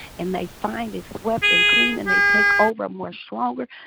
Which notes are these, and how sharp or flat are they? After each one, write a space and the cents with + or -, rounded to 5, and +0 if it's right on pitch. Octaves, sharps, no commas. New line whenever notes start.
G#4 -5
G#4 -45